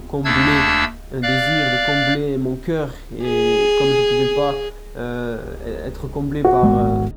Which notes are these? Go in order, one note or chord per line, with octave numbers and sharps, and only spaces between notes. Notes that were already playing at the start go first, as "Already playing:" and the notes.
D#2 A3 D4 A5 E6 G#6
D5 F5 F#6
G#4
F#4
G#1 G#3 B3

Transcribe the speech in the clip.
combler un désir, de combler mon cœur. Et comme je pouvais pas euh, être comblé par, euh,